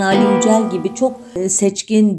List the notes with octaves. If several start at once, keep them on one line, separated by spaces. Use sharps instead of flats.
A#3 B3 G4